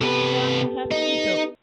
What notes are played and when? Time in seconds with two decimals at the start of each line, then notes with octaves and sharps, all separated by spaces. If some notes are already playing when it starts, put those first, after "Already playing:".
0.01 C3 B3 G4 A4 B4
0.91 D#4